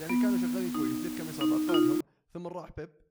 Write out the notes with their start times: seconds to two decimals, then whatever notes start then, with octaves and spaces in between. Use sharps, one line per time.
0.09 B3
0.75 D#4
1.41 D#4
1.69 F4
1.74 D#4